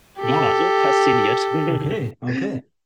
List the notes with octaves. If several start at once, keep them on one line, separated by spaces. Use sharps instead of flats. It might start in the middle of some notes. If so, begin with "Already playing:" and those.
G4 A4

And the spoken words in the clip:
Wow. Ich war so fasziniert. Okay, okay.